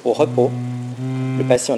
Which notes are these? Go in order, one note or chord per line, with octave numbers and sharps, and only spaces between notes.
B2
C3